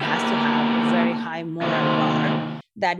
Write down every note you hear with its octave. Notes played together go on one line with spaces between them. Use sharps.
A#3 B3 D4 E4 G4
C3 D#3 F#3 A3 A#3 C4